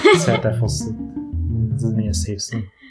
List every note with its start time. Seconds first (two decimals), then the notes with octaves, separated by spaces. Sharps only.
0.14 E3
0.27 F#3
0.46 A#2
0.65 D2
0.80 A#3
0.99 C#4
1.16 D4
1.32 E2
1.50 A#2
1.71 C#3
1.95 G#3
2.07 E2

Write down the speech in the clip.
Szertefoszlott. Ez milyen szép szó.